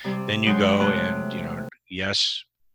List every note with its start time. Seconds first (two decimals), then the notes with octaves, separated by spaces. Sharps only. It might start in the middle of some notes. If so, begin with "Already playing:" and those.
0.04 C3 G3
0.46 F#3 G#3 C#5 C6 G6
0.80 C3 A3 F#6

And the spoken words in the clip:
then you go and you know, yes,